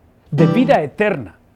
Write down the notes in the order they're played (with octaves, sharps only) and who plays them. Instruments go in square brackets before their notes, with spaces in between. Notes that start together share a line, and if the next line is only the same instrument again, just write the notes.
[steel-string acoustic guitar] E3 G3 D4 G4